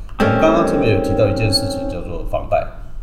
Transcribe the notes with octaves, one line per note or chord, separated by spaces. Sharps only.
D#3 G3 A3 C4 C#4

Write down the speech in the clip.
我们刚刚特别有提到一件事情，叫做房贷。